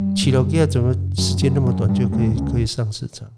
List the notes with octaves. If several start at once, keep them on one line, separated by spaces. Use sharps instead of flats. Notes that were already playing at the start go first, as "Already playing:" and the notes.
Already playing: G3
F#2 C#3
F#2 D3 F#3
F#3
F#3
G3
D2 C#3 A3
C#4